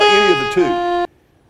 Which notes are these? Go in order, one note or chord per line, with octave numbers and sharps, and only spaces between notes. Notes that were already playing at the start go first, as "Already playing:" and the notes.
Already playing: G#4
F4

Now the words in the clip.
any of the two.